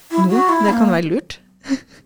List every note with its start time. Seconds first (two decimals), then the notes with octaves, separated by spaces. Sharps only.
0.11 E4
0.30 F#4
0.49 E4
0.69 A#3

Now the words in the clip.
nå. Det kan være lurt.